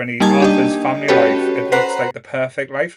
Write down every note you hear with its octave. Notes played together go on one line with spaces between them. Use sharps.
G3 A#3 D#4 G#5 A5 G#6
D4 G4 D#5
C#4 F#4 G4 A4 B4 C#5
B4 C5 F#5 A#5 F#6